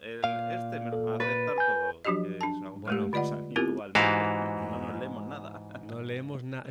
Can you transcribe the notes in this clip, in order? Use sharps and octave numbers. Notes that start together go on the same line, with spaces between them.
A#2 F5
A4
B4 A6
G#5 G6
F3 F#3 D4 F#4 G4 D#5
D4 A5
G#3 A3 G4
D3 F4 D5 D#5 F#5
B3 C4 E4 F4 G4 A#4
G#2 E3 F#4 G4 F5